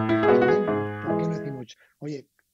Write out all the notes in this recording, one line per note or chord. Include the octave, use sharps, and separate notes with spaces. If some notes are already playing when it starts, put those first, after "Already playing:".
Already playing: A2
E4
G#4
G#3 B3 F#4
F#4
G#4
G#2
E3 G#3